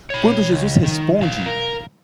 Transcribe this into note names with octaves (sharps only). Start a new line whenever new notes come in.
C#5 B5
C#2
D#3
B1 F5
A#4